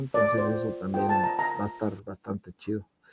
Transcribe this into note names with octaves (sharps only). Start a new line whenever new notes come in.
D5
F4 C5
F4 A4 C5 G5
A5
A#5
A#5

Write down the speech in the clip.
Entonces, eso también va a estar bastante chido.